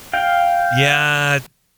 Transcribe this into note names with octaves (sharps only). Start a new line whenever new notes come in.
F5 G5